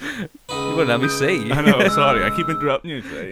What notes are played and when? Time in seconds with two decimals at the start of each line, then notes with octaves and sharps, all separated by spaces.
0.49 C#2 D#4 B4
1.02 D#6 G6 D7
1.88 G#3 E6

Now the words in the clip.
You won't let me say. I know. Sorry, I keep interrupting you today.